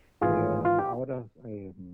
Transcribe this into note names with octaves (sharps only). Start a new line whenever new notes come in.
G#1 G#2 E3 F4 G#4
F4
G4